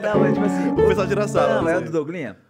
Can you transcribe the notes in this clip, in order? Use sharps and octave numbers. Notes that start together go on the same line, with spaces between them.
D3 G#3 A3 C#4 F#4 C5
F#3 C#4 D4 C#5 F#5
D#2 A4
C#3 A3
A3 C5 D5
E4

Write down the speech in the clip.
Não, não, mas tipo assim. O pessoal tira sarro, Não, não é o do Douglinha?